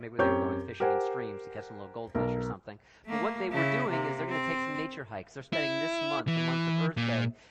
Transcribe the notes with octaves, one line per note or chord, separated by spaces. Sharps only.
F#2 C4 G4 C#5 C#6 G6
G4 A#4 C5 F#5 G#5
B1 A#4
A3 A#3
C#3 E4
C3 A#3
C4
E4
E3
A#2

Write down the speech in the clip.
Maybe they were going fishing in streams to catch some little goldfish or something. But what they were doing is they're going to take some nature hikes. They're spending this month, the month of Earth Day,